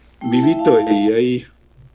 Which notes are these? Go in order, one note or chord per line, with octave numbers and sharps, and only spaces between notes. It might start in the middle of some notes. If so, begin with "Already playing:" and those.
A3 E4 G5
A5
E5 G5
F5 A5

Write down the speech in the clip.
vivito y ahí